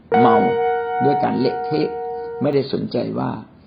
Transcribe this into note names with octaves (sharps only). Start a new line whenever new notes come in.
A#4 F#5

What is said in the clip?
เมาด้วยการเละเทะไม่ได้สนใจว่า